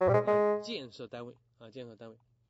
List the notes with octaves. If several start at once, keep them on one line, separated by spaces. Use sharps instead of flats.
F#3
G3
G#3
G#3